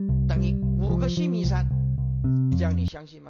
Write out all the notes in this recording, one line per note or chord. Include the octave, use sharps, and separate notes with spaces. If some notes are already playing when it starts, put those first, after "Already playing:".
Already playing: G3
C2
G3
C2
F3
F3
C2
C2
C2
C3
F2